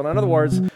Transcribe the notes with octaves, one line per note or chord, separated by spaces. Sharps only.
C3
F#3